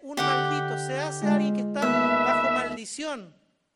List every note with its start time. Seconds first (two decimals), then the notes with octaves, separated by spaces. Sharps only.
0.17 D3 E4 G4 F#5 D6
1.22 G#3 F4 F5
1.82 D#2 B3 B4 E5 F6